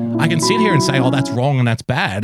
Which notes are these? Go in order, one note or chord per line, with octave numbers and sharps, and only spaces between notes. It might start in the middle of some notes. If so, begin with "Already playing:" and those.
Already playing: A#2
E4
F#3 B5
E4
C#4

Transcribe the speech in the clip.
I can sit here and say, oh, that's wrong and that's bad.